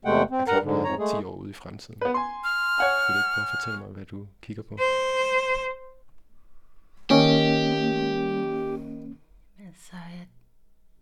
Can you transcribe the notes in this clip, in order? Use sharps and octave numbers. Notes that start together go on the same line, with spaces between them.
E2 C3 G#3 A3 F#5 G5
C4
G2 A#4 F#5 A#5
G#2 D3
F2 G#2 C#5 A#5
G#3 A3 G#4
B3 B4
G#5 C6
F6
C#5 F#5 G#5
C5
D#3 A#3 C#4 G4